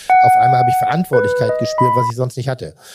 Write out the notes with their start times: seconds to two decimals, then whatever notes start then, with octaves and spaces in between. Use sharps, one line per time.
0.10 F#5
1.13 B4
1.49 D#5
1.78 B5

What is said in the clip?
Auf einmal habe ich Verantwortlichkeit gespürt, was ich sonst nicht hatte.